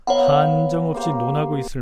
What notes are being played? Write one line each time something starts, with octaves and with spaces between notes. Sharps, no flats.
B3 A#4 C#5 F5 F#5
A#3 G4 C5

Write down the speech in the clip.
한정없이 논하고 있을